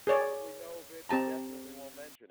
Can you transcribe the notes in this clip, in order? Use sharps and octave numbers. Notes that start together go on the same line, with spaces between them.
G#4 A#4 C#5 D5
C4 G4 A5 A#5